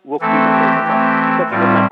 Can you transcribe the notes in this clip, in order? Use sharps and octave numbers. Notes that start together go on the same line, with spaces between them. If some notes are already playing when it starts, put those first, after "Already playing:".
E3 A3 C4 A4
G4
E3 A3 C4
A2 G3 C4 F4